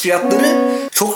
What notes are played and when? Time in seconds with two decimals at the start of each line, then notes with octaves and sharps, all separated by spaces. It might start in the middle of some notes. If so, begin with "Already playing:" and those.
0.23 B3 C#4